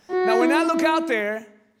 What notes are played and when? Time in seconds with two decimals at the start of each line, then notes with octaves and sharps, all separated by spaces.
0.11 F#4
0.41 E4
0.71 E4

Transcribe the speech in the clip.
Now when I look out there,